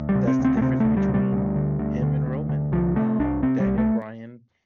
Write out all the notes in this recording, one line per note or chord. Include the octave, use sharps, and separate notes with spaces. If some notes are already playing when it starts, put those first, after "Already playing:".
Already playing: D2
G3
C3
C4
D2
C4
A3
C3 C4
D2 A3
G3
C3
G3
D2
D3
D2
D3
D2
D3
C2 F3
C3 A3
C2 D4
C3 C4
G3
C2
A3